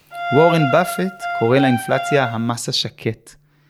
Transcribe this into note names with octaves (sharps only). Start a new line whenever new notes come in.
F5
F5
G5
F5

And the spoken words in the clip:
וורן באפט קורא לאינפלציה המס השקט,